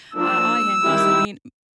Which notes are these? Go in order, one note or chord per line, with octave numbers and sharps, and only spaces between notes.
F3 A#3 D4 E6
D#3 G3 C4 E4 G4